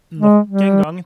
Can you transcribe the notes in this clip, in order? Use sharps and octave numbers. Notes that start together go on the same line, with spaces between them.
G#3
G3